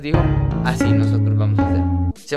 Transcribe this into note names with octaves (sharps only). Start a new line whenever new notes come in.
G#1 C#2 D#3
A1
G#2 C#4
F2 C#4